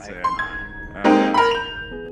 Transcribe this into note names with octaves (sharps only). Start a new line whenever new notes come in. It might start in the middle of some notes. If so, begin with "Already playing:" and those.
C6
G#6
G#3 A#3 C4 D#4 G4
A#4 B5
G6 F7